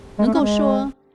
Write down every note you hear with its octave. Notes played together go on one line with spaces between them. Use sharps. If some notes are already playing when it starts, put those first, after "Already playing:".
G#3
A3
C#4
G#3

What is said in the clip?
能够说